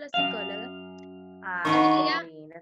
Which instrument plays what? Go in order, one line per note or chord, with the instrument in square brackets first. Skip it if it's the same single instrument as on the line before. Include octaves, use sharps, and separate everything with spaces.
[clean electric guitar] F#2 F5
[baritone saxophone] D#3 [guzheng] D4 F#4 B4 [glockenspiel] C#6